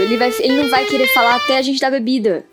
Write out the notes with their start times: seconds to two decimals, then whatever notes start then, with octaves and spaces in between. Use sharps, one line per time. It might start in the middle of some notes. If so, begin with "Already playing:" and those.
Already playing: A4
0.49 B4
0.63 A#4
0.76 G#4
0.90 G#4
1.04 C5
1.31 D5